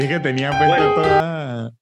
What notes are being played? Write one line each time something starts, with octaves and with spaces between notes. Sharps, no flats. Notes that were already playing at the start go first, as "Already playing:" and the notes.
Already playing: G5
G5
G#4
G4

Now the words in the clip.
es que tenía puesto toda